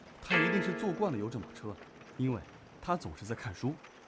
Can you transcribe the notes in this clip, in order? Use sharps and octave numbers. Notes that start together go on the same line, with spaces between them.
A#3 E4 G#4 A4 B4 C5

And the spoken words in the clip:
她一定是坐惯了邮政马车，因为她总是在看书。